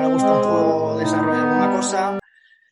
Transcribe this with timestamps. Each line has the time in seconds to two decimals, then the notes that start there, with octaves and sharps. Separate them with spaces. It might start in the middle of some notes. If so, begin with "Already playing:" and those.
Already playing: C4
0.19 G#3
0.46 A2
0.73 A2
1.00 D#4
1.27 B3
1.55 G3
1.82 G3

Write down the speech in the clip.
le gusta un juego, desarrolla alguna cosa,